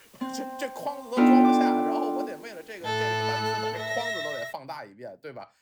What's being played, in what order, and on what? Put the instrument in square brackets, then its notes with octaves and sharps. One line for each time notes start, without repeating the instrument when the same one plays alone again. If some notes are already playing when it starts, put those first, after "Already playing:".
[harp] C4
B3 D4 D#4 F4 A4 G5
D6
[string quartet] A2 A4 F#6
E5 A#6